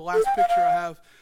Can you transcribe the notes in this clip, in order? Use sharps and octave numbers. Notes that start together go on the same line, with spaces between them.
A4
G5
F5
F5